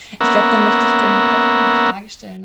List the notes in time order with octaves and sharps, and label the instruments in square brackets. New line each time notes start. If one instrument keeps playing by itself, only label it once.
[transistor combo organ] A#3 B3 C#4 A#4 E5 F#5